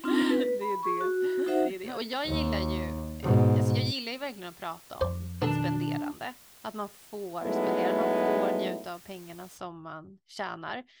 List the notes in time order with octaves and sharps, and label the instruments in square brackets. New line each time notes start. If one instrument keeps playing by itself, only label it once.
[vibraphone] C4 D4 D#4 F4
B4
B5
G#4 C#6
F#4
D#4 F#4 C5 E5 F#5
[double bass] D#2
G#2 B2
[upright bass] F2 [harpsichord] C5 D5
[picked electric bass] B2 D#3 [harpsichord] B3 A4 [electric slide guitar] D4 A5
[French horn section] F#3 G#3 A3 B3 D#4 E4